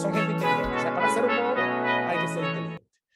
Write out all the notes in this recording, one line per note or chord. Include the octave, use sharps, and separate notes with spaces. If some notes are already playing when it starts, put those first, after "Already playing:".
Already playing: E3 A3 C#4
A4 C#5
B2 G#3 C#4 G#4 B4
F#4 A4
A2 G#3 C#4 G#4 B4
A4 C#5
B2 F#3 A3 C#4 B4 D#5
B4 D#5
E3 A3 C#4 B4 D#5
A4 C#5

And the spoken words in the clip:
Son gente inteligente. O sea, para hacer humor hay que ser inteligente.